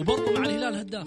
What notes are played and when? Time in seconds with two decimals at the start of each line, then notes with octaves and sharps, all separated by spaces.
0.08 A4
0.17 F4
0.27 G#4
0.36 C4
0.45 D4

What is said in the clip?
وبرضه مع الهلال هداف.